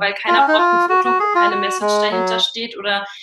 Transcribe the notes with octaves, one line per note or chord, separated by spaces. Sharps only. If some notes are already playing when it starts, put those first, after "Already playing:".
F4
C#4
D#4
F4
F#4
F#4
G#4
F4
F#4
G#3
F#3